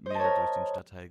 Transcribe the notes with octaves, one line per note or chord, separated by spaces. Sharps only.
A#4 C5 C#5 D#5 A5